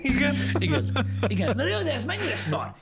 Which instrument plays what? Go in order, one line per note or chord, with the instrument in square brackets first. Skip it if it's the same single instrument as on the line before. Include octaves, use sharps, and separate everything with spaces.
[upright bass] G2 C4